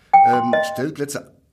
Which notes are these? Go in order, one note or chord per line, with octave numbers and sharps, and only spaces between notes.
G5
C6
D#5